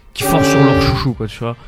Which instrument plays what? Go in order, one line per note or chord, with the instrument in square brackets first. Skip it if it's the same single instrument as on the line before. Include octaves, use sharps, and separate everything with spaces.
[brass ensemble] D3 C#4 G4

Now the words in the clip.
qui forcent sur leur chouchou, quoi, tu vois.